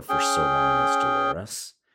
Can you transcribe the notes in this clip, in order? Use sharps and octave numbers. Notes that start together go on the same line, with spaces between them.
C#4 G#4 G5